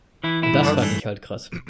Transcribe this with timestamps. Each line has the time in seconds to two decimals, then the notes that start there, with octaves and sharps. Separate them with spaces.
0.24 E3 E4
0.43 E4
0.53 G2
0.63 D4
0.82 E3 A3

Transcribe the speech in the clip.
Und das Was? fand ich halt krass.